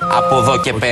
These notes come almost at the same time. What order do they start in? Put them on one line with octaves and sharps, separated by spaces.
F3 F6 D#6